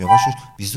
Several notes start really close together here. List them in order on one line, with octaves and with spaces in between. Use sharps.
B5 G5 A5